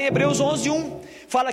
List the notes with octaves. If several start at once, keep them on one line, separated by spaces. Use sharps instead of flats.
D2 C#3 E3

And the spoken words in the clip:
em Hebreus 11, 1. Fala